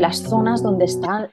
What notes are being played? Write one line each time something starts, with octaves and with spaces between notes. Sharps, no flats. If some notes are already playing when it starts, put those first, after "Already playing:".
Already playing: F#2 F#3 C4
C3
B2
B2